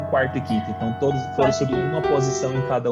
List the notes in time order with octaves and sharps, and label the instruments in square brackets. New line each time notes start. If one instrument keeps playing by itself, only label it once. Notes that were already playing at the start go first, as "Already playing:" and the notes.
Already playing: [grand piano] F#2 D#3 D#5 E5
F#5
F#5
F#5
F#5
E5
F#4
G4
B4